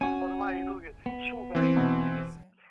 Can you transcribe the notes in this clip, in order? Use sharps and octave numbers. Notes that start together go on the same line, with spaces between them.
C#4 F#4 G#5
B3
E3 C4
B2